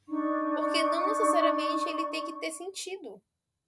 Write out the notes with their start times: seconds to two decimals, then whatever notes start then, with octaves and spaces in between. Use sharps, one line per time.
0.09 D4 D#4 D5 C#6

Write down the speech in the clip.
Porque não necessariamente ele tem que ter sentido.